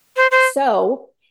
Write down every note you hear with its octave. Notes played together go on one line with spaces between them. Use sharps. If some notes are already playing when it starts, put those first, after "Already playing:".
C5
C5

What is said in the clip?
So,